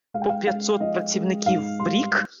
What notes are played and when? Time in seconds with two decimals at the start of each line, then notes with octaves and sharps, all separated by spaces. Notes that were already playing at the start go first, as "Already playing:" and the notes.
0.14 G#3 F5
0.22 G5
0.29 F5
0.47 G#3 F5
0.80 F3 D#5
1.14 G#3
1.46 G#2 F5
1.80 G3 C6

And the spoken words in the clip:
по 500 працівників в рік.